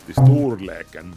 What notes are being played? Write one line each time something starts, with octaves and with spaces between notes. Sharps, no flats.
C3